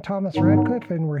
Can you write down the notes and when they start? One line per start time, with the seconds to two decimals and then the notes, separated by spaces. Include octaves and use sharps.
0.36 G#2 D#3 F#3 B3 D#4